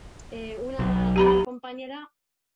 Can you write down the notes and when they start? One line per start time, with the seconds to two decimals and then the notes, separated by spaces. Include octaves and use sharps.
0.79 B1
1.16 G4 A#5 B5